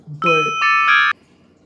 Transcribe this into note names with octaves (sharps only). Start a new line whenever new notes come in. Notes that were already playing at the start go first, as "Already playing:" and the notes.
E6 D#7
D6 A6 C#7
D#6 F6 G6 G#6 D7